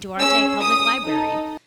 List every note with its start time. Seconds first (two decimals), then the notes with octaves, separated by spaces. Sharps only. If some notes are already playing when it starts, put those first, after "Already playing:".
0.19 C#4 G#4 E6
0.61 D#6
1.03 D#4 A4